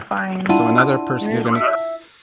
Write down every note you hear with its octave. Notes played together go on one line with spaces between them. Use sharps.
D4 E4 F4 F#5 A5 D#7
E5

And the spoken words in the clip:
find. So another person, you're going to,